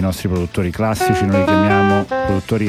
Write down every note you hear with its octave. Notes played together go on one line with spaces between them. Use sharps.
F#4
C#4
D#4
G4
C4